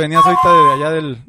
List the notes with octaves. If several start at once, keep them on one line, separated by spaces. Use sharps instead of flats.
C#6
F#5
C6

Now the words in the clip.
venías ahorita de allá del